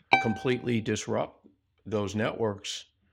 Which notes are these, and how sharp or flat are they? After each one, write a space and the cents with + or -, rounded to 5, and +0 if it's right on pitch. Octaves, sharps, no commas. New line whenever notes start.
G5 -20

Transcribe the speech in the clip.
completely disrupt those networks.